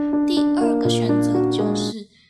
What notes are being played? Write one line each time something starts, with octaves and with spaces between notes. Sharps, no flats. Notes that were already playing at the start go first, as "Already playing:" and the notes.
Already playing: D4
D4
D4
A#3
A#2
D4
F#4
G#3